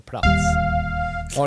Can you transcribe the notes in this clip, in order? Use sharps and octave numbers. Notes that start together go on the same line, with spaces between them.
D1 D#2 G3 F5